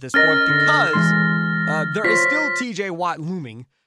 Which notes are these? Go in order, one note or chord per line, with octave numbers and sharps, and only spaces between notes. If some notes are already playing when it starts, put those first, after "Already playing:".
C#4 A#4 D#5 F6 A6 A#6
D3
E3 G#3 C6
F4 C5 C#5 B6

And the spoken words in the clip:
this point because uh, there is still TJ Watt looming.